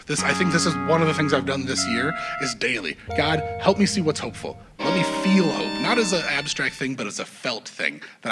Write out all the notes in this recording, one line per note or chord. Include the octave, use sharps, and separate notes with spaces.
F#2 C#4 G#4
E5 F5
F2 G#2 A#4 F5 C#7
G3 G#3 C#4 D#4 A#4
A5